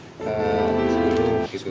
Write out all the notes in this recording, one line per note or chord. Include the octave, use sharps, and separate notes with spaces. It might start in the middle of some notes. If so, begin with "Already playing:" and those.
E2 C3 F3 A3 E4 A4
A4
G4
G4
F4
G4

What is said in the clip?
uh, 10 gitu.